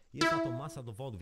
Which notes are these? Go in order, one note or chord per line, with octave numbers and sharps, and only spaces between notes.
E4